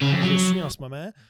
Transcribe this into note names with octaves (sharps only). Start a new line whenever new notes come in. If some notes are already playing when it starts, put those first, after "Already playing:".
C#3
F2
F#3